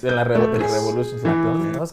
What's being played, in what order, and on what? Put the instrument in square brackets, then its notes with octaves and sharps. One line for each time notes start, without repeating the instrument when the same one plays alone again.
[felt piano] G6
A3
G#4
E3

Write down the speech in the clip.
De la, Re- La tres. Revolutions. La peor de todas.